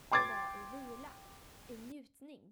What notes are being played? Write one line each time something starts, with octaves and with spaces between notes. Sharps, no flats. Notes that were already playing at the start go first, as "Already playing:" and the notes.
G5 C6 D6 G#6 A6